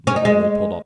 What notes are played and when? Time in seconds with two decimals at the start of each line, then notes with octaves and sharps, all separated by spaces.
0.07 C#4
0.16 D#4
0.25 G#3